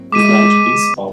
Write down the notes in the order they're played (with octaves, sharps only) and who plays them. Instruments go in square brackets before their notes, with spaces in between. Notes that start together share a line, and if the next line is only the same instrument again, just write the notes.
[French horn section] G#3 [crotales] D6 B6 D#7